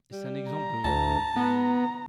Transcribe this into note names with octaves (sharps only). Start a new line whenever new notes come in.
G3
A#5
D2 A5
B3 A#5